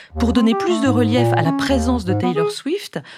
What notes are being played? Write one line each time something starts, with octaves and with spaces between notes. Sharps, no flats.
D#2
C4
G4
A3
G#2
A#2
C#4
D#2
G#2
B3
G#4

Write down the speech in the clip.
pour donner plus de relief à la présence de Taylor Swift